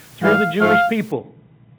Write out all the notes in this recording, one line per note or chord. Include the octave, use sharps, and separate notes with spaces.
G#2 E3 G3 F5
G#2 F3 A3 F5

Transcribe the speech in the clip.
through the Jewish people.